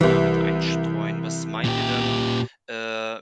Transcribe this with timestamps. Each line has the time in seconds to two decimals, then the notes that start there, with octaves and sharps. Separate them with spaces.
0.01 C2 E3 G3
1.64 A#2 G4